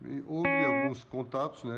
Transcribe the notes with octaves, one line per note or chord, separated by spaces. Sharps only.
C#4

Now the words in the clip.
houve alguns contatos, né?